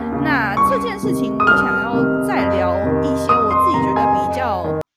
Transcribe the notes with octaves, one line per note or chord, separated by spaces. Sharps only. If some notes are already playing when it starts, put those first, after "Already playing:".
Already playing: D#2 C#3
C#3
C2 C#6
C3 D#3
D#6
C2 F6
C3 D#3
F2
C3 D#3
F2 D#6
C6
C3 D#3 A#5
G#5
F2
D#3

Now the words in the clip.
那这件事情我想要再聊一些我自己觉得比较。